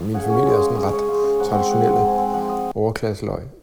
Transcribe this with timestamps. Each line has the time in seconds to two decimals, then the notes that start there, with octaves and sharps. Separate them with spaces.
0.14 C#3 F#5
0.30 C#4
0.35 F5
0.46 G#3
0.56 D#5
0.61 C#3
0.77 C#3 D#5
0.93 C#4 C#5
1.08 G#3 F5
1.24 C#3 F5
1.40 G#2 F#5
1.55 C4 F#5
1.71 F3 F#5
1.87 G#2 F#5
2.02 G#2 G#5
2.18 C4 F#5
2.34 F3 F#5
2.49 D#5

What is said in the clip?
Min familie er sådan ret traditionelle overklasseløg,